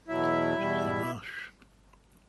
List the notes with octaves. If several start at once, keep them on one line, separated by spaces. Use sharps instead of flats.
E2 B2 F#3 E4 E5
E2 B2 G3